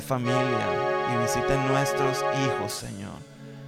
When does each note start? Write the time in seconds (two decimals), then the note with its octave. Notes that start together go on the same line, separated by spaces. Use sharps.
0.23 F#4 G#4 C#5 D#5 G#5 C#6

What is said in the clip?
familia, y visite nuestros hijos, Señor.